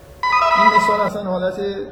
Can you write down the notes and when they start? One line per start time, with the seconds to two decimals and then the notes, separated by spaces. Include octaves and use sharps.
0.23 B5
0.32 D#6
0.42 E5
0.51 B5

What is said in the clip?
این مثال اصلا حالت